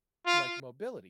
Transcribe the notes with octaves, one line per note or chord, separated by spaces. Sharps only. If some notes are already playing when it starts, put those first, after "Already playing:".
F4